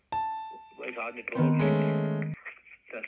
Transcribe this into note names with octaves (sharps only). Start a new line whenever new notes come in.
A5
D#3 B3 C4
G#3 A3 C#4 C#7